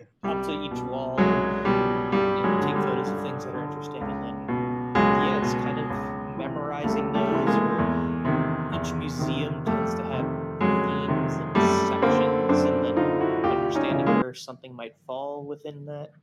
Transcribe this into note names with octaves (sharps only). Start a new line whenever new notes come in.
C2 G3
B2
C2 F#3 G#3
B2 G3
G2 G3
F#3 G#3
D3
G3
G2
D3
C#2
B2
C#2 F#3 G#3
B2
C#2
C3 E3
C#2 G3 A3
G3 A3
C3 E3
G#3 A#3
E2
C3 D#3
E2
C3 D#3
F2 G3 A3
C3 D#3
F2 F#3 G#3
C3 D#3
F#2 G3 A3
D3 A#3 C4
F#2 C4 D4
D3 D#4 F4
E4 F#4
D2 F4 G4
C#4 D#4
C#3 E3
G#3 A#3